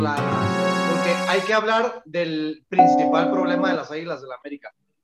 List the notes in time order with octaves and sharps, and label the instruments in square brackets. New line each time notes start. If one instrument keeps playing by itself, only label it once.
[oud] C3 F3 A3 [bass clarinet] F#3 [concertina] C4 C#4 F#4 [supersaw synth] C#5
[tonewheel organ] C4 D4 [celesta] F#5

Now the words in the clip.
la. Porque hay que hablar del principal problema de las Águilas del América.